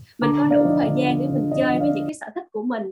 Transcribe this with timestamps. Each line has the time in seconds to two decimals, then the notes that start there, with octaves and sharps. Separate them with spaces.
0.21 D3 A#5 D6
0.43 D3
0.50 D5 F5
0.65 F3 D#5
0.87 D3
1.08 F3
1.30 D3
1.51 D3 D#5
1.74 F3
1.80 D5 F5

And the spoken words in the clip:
mình có đủ thời gian để mình chơi với những cái sở thích của mình